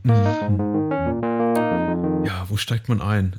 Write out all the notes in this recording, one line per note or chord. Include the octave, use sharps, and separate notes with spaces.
A#3
D#4
G#2
G#2
D#3
C#4
A#2
A#2
A#3
D#4
F2
F2
D#3